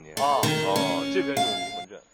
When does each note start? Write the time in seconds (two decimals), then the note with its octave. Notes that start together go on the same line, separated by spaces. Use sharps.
0.17 A4
0.43 D#3
0.76 C#4
1.37 F5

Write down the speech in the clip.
您？哦哦，这边就是迷魂阵。